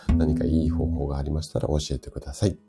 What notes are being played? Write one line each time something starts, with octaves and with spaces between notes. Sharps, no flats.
E2